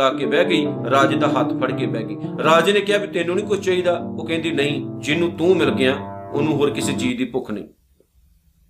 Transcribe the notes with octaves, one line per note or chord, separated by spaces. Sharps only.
D3
A3
A3
G3
D3
C3
A#2
A#2
D#3
D3
D3
D#3
D#3
D3
C3
D#3
F3
A#3
G3
D#3
A#2
A2
G2
A2
A#2
G2
A2
A2
A2
C3
A2
G2
A2
A2
G2
A#2
A2
A2
G2
A2